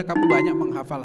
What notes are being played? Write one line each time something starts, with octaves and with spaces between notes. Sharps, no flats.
D#4
E4
F#4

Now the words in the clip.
kamu banyak menghafal